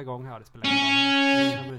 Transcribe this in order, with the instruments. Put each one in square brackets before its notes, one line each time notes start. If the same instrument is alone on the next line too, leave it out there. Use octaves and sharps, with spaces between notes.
[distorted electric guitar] C#4